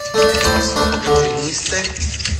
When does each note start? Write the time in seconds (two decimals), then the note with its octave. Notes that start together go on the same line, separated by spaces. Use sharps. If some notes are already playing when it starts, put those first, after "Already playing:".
Already playing: D5
0.14 A3 D4
0.29 E5
0.37 D5
0.45 A2 C5
0.76 A3 D4
1.06 D3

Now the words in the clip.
¿Qué te pasó? ¿Por qué no viniste?